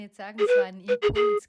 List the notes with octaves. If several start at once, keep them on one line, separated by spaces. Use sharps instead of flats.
G#4
B4
B4
G#4
G#4